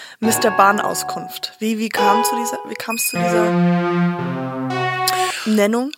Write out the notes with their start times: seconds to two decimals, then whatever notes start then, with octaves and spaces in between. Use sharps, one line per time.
0.23 D2 F#4 C#5
1.97 G#4 B4
2.90 D#7
3.15 F3
4.19 C3
4.70 F#4